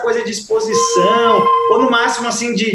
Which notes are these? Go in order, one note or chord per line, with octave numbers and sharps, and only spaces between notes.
A#4 C6